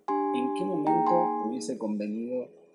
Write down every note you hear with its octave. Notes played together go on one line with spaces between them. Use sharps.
D4 G4 G#5 C6
A#3 D#4 G#4 G5 A#5
G#5 C6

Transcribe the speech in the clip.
en qué momento hubiese convenido